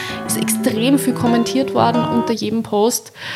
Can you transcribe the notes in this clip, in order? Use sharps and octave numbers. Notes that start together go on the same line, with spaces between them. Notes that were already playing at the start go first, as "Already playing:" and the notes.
Already playing: F#4
A1
A2
A2
G3
E3
G3
E3
G3 F4
G3
G3
E3
D#2 D#4
F#3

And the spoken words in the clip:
ist extrem viel kommentiert worden unter jedem Post